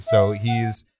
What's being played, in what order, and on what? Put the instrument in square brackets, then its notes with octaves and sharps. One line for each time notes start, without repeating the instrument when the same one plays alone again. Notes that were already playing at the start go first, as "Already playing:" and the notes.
[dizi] E5
F#5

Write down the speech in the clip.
So he's